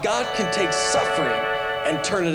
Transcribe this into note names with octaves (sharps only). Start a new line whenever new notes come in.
A4 C#5 D5 E5 F#5 F#6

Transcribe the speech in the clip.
God can take suffering and turn it